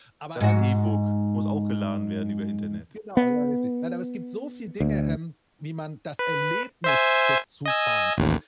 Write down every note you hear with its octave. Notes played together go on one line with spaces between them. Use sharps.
G#2 F#4
B3
D2
B4
C5 E5 G#5
D#5 G#5 E6
A1 D#2